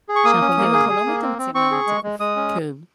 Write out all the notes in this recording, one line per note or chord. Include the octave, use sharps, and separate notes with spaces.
G#4
C#6
A#3 D#6
C#4
A#3
G#4
G#4
A#3
C4
C4
C4 C#6
G#4
G#3
G#3
G#3 D#6
C#4